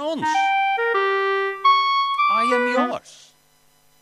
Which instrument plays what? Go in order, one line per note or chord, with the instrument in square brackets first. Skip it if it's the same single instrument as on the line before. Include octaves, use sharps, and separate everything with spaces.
[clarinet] D#4
G5
A#4
G4
C#6
D6
B4
B3